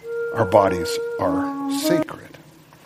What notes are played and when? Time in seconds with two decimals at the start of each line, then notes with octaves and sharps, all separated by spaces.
0.02 A#4
1.22 C#4
1.82 D#4